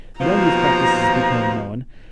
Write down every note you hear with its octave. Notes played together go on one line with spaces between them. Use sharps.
D#2 B2 F3 A#5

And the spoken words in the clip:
When these practices became known,